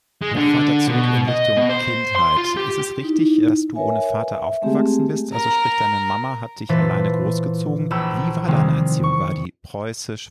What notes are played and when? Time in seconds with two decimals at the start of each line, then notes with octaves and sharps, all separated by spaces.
0.22 G#3
0.36 D3
0.88 B2
1.28 D#5
1.57 B2
1.69 C5
2.16 C6
2.37 F4
2.57 G4
3.04 D#4 E4
3.75 A#4 B4 C#5 E5 G#5
4.30 E5
4.62 G#3 A3 C4 G4 G#4
5.34 A#4
6.69 A#2 E3 A3 C5 A6 B6
7.91 A#1 G#4 A4 B5 E6 G6
8.47 C3 D#3 F3 G3 G#3 C4
9.03 C#6